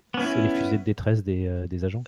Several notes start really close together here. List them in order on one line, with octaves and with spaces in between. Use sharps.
B3 C#4 E4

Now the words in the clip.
C'est les fusées de détresse des, euh, des agents.